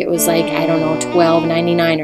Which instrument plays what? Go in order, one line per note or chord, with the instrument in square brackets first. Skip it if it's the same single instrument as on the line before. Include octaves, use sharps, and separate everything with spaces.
[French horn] A3 [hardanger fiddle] D4
[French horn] D#3
B2
[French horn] A#2 [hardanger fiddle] D#4
[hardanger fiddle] D4